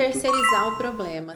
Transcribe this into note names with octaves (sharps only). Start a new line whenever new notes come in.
C#6
E6
F7
B6
C6